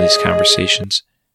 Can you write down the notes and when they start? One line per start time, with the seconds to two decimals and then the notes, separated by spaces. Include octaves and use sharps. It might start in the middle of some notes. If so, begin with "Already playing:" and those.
Already playing: G#4 D#5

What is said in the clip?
these conversations